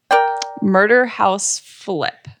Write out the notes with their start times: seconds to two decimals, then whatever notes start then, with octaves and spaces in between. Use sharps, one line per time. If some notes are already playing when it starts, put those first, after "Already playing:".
0.11 A#4 D5 G5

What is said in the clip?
Murder House Flip.